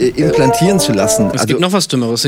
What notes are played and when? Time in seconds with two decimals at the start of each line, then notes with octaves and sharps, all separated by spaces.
0.21 D2
0.34 A#4
0.48 F5
0.65 G3
0.78 D4
1.00 A3
1.18 G3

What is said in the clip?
äh, implantieren zu lassen. Es gibt noch was Dümmeres.